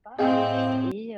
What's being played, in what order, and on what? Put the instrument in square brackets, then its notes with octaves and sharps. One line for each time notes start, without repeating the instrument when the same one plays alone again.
[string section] A2 C4 [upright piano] G#4 [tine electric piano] D#5 F5 G5